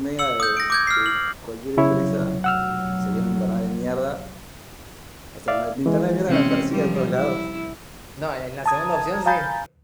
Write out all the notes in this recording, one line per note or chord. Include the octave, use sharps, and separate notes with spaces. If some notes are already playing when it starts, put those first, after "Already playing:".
E6 C#7 F#7
D#6 G6
A#6 D7
D6 G6 G#6
F6 C7
F#7
F1 B1 C#3 F#3 E4 C#5
F#5 E6 F6
D5 E5 F5
E3 G#3
C3 C4 C#4
F3 G3
E4
A5 A#5 D#6 G#6
F5 G#5 A#5 B5 G6 A6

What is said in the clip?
megas de, de cualquier empresa, sería un internet de mierda. O sea, el internet de mierda me persigue a todos lados. No, en la segunda opción sí.